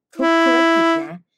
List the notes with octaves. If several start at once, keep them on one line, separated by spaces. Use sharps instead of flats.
E4